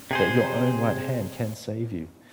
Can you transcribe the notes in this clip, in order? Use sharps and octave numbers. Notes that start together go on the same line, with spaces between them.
C3 G#4 C5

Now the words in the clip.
that your own right hand can save you.